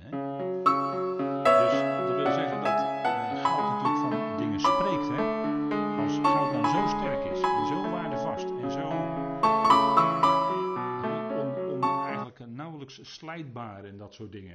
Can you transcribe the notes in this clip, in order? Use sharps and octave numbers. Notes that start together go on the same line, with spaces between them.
C#3
F#3
C#3 C#6 E6
F#3
C#3
B3 C#5 E5
C#3
F#3
C#3 D5 F#5
G#3
E5 G#5
C#3
B3 F#5 A5
C#3
G#5 B5
G#3
D3 A5 C#6
A3
D3
C#4 B5 D6
D3
A3
D3
G#3
D3
C#4 A5 C#6
D3
G#5 B5
G#3
C#4
F#3
G#5 B5
D3
A3
C#4
F#3
C#3
E3
C#3
A3 A5 C#6
C#6
C#3 B5 D6
E3 C#6 E6
C#4 B5 D6
F#3
B2
A3
C#4
F#3
C#3 A5 C#6
G#3